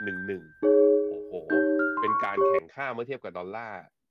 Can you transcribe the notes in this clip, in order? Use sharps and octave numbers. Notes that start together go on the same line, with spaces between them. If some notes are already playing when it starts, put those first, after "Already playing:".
Already playing: G6
D#4 G#4 C#5
D#4 G4 C#5 G6
F6
C6
C#6
G4 C#5 C#6